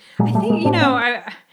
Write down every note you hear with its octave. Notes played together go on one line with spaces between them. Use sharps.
A#2 F#3 G#3
G3 A3
G#3 A#3
A2 C4 D4
B3 C#4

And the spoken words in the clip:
I think you know I.